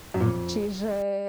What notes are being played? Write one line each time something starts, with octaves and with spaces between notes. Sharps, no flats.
F#2
A#2
F2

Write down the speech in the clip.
Čiže